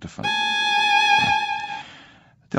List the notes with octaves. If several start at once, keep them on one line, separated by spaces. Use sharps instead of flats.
G#5 A5